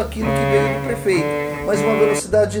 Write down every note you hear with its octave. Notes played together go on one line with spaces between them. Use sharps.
C#3
D3
D3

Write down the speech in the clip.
aquilo que veio do prefeito, mas uma velocidade